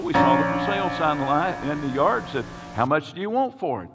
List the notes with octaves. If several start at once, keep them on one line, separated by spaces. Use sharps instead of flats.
A#1 C#4 D4 A#5